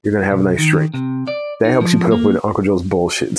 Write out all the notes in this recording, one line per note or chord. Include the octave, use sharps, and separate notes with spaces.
B1
D#3
C3
D5
D#4
F3
A#3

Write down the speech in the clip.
You're gonna have a nice drink. That helps you put up with Uncle Joe's bullshit.